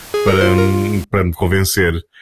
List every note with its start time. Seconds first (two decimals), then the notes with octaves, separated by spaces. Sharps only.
0.14 G#4
0.27 A#4
0.40 F4 C5
0.58 A#4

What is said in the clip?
para, para me convencer.